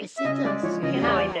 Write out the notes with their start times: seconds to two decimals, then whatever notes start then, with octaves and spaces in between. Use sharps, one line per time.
0.17 E5
0.25 C#3 D#5
0.44 G#3 D5
0.63 F3 C#5
0.83 C#3 D#5
1.02 E2 D5
1.17 D5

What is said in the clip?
pesitos. Sí, 120